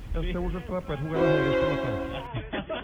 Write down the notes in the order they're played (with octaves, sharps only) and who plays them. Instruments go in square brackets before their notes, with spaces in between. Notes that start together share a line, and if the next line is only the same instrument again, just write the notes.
[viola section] C#4 C5 [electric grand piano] E4 F#4